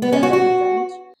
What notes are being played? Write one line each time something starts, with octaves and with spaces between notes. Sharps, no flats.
B3
C#4
F#4
F#4